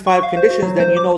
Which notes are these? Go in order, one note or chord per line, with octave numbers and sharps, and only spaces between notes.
C#6
F5
C5
F#4
F#3
C5
D6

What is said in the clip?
five conditions, then you know